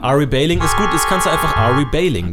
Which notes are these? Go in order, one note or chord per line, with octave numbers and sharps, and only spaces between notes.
G4 A4 G#5 C6 C#6 F6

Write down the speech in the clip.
Ari Bailing ist gut, das kannst du einfach Ari Bailing.